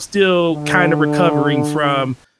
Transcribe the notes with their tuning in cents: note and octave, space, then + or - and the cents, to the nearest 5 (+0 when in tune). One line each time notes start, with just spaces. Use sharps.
D3 +20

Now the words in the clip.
still kind of recovering from